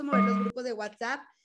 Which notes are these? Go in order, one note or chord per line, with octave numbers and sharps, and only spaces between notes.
G3